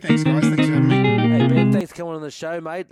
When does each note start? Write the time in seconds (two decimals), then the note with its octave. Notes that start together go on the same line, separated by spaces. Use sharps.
0.09 D#3 A#3
0.26 D#3 C4
0.42 D#3 A#3 C#4
0.58 D#3 C4 D#4
0.75 C3
0.91 G3 G4
1.04 A#2 G#4
1.18 D#4 G4
1.24 A#3
1.40 C3 F4 G#4
1.56 G#3 F4 G#4